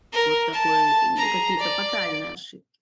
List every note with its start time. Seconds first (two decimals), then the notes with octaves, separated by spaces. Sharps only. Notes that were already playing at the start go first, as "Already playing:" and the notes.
0.13 A#4
0.53 A5
1.16 G#4 A#5
1.59 D5